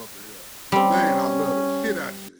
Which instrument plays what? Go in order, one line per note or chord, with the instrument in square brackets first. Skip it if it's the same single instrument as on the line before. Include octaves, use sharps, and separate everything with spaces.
[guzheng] G3 C4 [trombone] C#4